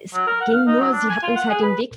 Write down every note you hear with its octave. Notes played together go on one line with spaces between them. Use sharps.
F#3
A#4
F#5
F5
D#4
F#3
D4
G#5
F4
F#5
G#4
B4